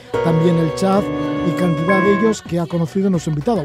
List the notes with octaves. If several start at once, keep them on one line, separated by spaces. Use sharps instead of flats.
B2 A#4 C#5
D3 D#3
E3 G#3 E4 C6 G#6 C#7